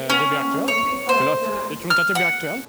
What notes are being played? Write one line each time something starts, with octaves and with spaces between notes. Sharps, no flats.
C#4
C#5
C5
F6
F#5